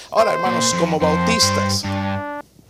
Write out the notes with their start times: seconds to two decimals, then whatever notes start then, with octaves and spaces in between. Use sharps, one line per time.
0.17 C5
0.46 A#2
0.73 F2
1.01 F2 C5
1.42 G2
1.84 G2 D4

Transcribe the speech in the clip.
Ahora, hermanos, como bautistas,